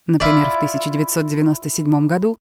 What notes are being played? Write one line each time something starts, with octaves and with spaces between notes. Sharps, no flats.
E4 F4 D5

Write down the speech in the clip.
Например, в 1997 году